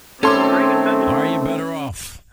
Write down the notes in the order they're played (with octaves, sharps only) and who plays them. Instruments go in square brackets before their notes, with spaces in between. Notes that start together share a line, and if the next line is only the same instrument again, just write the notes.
[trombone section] D#3 A3 C4 [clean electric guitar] C#4 [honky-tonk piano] A4 C6 D6